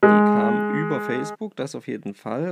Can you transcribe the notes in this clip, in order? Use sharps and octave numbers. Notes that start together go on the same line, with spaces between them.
G#3